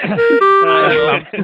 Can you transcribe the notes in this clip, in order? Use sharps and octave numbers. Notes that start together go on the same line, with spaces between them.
A#4
G4
G4
A#4